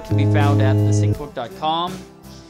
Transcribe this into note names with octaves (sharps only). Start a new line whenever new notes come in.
G#2